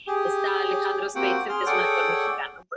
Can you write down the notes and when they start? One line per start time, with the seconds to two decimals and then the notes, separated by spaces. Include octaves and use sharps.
0.07 G4 G#4
1.15 A#3 C4 F#4 G4 F#5 G5
1.49 G#4 C6 F6
1.66 G#4 A4 C#5 D5 F#5 G5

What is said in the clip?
Está Alejandro Speitzer, que es un actor mexicano.